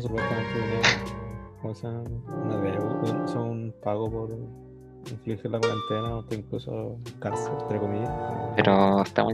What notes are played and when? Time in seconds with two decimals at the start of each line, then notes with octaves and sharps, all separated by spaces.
0.18 B1 G3 A#4 C5 C#5 G#5
2.28 D3 E3 F3 C#4 D4 G4
5.63 A#4 D6
7.30 A#1 A#2 A4 F#5 B5